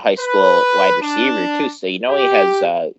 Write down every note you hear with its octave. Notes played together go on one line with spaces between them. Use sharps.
B4
D4
G4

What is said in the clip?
high school wide receiver too. So you know he has uh,